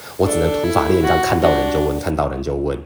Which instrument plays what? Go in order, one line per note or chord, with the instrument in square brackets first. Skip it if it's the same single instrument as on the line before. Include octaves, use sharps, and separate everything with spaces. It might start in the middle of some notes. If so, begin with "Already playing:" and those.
[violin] D4 [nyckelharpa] A4
[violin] E4
[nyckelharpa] F#4
[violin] D4 [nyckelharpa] F#4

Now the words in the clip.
我只能土法炼钢，看到人就问，看到人就问。